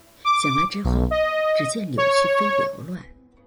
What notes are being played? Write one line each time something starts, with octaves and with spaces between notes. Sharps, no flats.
D6
B1
D#5
C#5